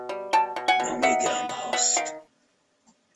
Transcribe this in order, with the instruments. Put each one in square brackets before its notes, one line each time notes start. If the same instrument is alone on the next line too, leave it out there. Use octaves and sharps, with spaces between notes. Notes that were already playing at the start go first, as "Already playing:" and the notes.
Already playing: [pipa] B2
G3
B2 G5 A5
B2
F#5 G#5
B2
D#3 E5 F#5
B3
B3
B3 E5 F#5
D#3 F5 G5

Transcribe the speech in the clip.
نامه گرانبهاست.